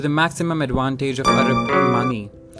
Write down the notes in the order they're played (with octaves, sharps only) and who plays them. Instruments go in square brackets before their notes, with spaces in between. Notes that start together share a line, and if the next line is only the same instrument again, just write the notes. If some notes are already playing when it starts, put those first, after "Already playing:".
[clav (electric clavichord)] B1 A#2 [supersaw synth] D6
[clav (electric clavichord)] C#3 F#3